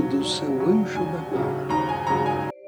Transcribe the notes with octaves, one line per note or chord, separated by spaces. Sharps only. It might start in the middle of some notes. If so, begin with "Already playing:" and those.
Already playing: D#2 C#3 F#3
D#2
C#3 F#3
D#2 G#5
C#3 F#3
D#2 A#5
G#5
C#3 F#3 A#5
G#5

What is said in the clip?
do seu anjo da guarda,